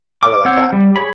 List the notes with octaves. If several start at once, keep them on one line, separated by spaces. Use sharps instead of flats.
D6
C4 C#5 F#5 E6 G6
G3
G#4 C#5 B5